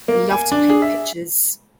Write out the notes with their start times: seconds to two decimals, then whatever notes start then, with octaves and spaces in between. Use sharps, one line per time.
0.08 A#3
0.31 G#5
0.52 D4
0.70 G#4
0.82 E5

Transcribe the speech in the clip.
I love to paint pictures